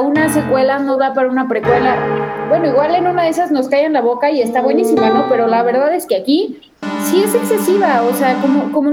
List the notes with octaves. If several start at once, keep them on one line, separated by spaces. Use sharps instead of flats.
F1
G#1 D2 G#4 A#4 C5 A#6
A#3 A4
C3 B3 G4
F#3
G3 G#3 D4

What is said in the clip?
una secuela, no da para una precuela. Bueno, igual en una de esas nos cae en la boca y está buenísima, ¿no? Pero la verdad es que aquí sí es excesiva. O sea, como, como